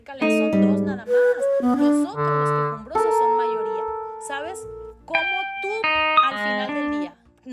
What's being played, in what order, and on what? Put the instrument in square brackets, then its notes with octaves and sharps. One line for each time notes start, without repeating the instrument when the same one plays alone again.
[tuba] A3 [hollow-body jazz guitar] D#4
[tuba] G#2 [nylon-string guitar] G3
[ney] B4
C#5
B3
D4
[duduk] D3
[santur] A4 A#4
[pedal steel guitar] G5
D#4
D#6
G#3
D4